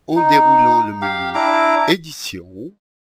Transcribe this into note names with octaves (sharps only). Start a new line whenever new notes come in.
D#4
G4 F5
D4 E4 A#5 D6